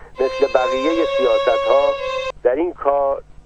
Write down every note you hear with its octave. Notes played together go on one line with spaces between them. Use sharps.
C5
C5
C#5
C5